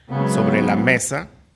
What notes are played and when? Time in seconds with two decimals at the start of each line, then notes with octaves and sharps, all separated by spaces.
0.11 C#3 F#3 G#3 B3 C4